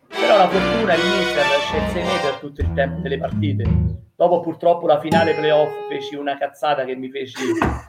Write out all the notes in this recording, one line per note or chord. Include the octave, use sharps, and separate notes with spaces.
E4 G4 A4 F#5 G5
B1 D3 B3 C#4 F4 D5
F4 B4 D#5 F#5 C#6
D5 E5 A5 C#6
B1 F2 G#2
B4 C5 D5 F5 G5 A#5
E2
G#2 F3
D#2 A#2 F#3
G#4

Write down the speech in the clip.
Però la fortuna, il mister scelse me per tutto il tempo delle partite. Dopo purtroppo la finale playoff feci una cazzata che mi feci